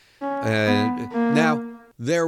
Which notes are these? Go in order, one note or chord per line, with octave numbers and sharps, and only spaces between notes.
C#4
B3
A#3